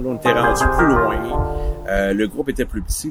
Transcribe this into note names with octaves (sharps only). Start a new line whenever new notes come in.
D#3
C2 G#4 C5
G3 G#4 C5
C3 G#4 C5
D#3 G4 A#4
D#2 F4
D#2
D3